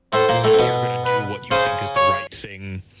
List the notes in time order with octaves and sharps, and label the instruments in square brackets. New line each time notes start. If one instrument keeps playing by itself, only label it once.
[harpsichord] A2 A3 [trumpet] C5
[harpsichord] A#2 A#3
A2 A3
C4
B2 B3
[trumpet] B4
[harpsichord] C#3 C#4 [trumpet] C5
[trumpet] C#5